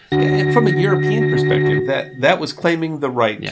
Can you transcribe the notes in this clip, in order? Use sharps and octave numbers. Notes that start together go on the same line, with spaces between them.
D3 F#4 A#6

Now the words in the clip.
Yeah, and from a European perspective, that that was claiming the right yeah.